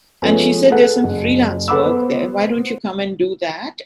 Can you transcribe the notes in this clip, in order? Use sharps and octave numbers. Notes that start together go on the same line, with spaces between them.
F3 G#3 A3 B3 C#4
G#4 A4 B4 F#5
F#1
A4 B4 F#5 B5 D6 E6
B3 C5